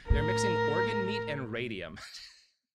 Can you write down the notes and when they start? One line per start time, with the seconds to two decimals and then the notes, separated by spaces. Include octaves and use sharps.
0.10 A2 A#4